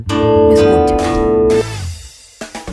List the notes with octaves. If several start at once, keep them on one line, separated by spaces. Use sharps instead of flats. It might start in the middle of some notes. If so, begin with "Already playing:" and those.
A2 D4
F3 B3
A2